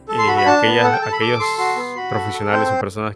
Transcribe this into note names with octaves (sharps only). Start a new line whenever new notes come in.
A4
C6
F#4 B5
B5
D4 A5
B3
A4 F#5
G5
A4 A5
B5
A4 D6
A4 C6
F#4 C6
B3
F#4 B5
A4
A4
C4 C5